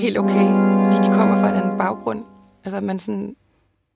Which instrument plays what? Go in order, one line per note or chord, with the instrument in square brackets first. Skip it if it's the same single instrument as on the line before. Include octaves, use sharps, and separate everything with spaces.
[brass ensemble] G3 G#3 B3 C#4 F4